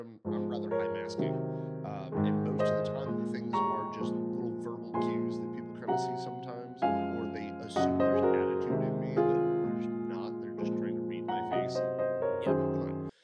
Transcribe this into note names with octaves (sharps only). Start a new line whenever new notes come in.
G#2 F3 G#3
A#4 C#5
C3 D#3 F#3
G#2 D#3 G#3
C5 D#5
A#2 G#3
A#5 C#6
A#2 F3 G#3
A#2 F3 G#3 G#5 C6
C3 F#3 F#5 A#5
F#2 F3 G#3 F5 G#5
F#2 C#3 F#3 D#5 F#5
C5 D#5
G#4
F#4 A#4
C3 D#3 G#3
F4 G#4
A#2 G#3
A#2 F3 G#3
F#5 A#5
C3 F#3 D#5 F#5
C5 D#5
C5 D#5
A#4 C#5
F#2 D#3 F#3 G#4 C5